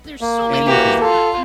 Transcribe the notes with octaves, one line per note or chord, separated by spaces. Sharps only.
A#3
E3 F#4 G4
F4 A4